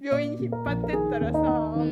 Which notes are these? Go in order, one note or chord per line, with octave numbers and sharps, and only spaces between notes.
A#2 D5
A#2
A#4
A#1
A#4
D#3 G#4
D#2
D#4
D#2
D#3